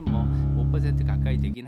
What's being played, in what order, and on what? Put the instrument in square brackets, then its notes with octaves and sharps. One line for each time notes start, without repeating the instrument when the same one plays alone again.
[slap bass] C#2 G#2 C#3